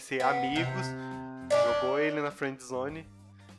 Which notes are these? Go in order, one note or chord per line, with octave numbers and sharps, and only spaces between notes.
B3
C3
C#4 D4 D5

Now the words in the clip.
ser amigos. Jogou ele na friend zone.